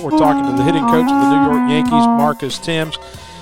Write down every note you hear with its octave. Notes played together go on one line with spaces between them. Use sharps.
D#4
C#4
C#4
A#3
B3
C#4
B3
A#3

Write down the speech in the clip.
We're talking to the hitting coach of the New York Yankees, Marcus Thames.